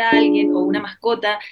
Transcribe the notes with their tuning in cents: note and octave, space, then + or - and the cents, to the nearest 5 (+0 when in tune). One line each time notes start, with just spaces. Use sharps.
D4 +0 F4 +0 G#4 +5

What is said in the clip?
a alguien o una mascota.